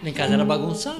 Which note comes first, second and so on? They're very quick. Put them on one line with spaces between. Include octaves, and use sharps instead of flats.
D4 G4 A4 G#3